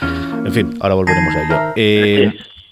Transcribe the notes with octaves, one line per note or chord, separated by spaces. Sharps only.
E2 E3 C#4 F4
A#3
D#3 D#4 G#5 A5 B5 A#6 C7
A#4 C5 E5 A#5 F6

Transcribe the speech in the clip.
en fin, ahora volveremos a ello. Eh,